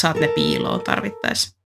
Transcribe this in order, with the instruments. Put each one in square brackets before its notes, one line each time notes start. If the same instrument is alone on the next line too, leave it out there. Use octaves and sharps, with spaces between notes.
[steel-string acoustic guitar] A4 A#4